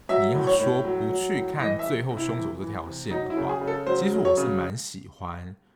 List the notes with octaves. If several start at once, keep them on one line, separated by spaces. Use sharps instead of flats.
F#3 E5
A2
C#5
A2
F#3
F#3
A2
E3 D#5
E5
C3
C3
E4
E3
E3
C3
F#3 D#4
E4
C#3
G#4
C#3
A4
F#3 C5
F#3
C#5
C#3